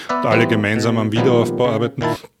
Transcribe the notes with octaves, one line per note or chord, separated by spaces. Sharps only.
B3 B4 D5 E5
E3 G3 B3 C4
B2
A#2 D#3 F3 G3 B3
C#3
A#2 D#3 E4 A5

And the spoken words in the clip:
und alle gemeinsam am Wiederaufbau arbeiten.